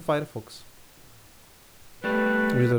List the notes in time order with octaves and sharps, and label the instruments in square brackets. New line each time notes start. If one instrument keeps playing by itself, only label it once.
[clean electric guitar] G3 A3 [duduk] B4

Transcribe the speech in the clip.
Firefox. Už je to